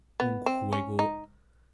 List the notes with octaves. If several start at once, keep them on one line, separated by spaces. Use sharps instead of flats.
B3
C4
C#4
D#4